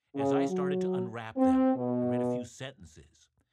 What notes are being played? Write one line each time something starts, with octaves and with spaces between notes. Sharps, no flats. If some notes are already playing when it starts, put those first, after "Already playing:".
C#3
F#3
C4
B2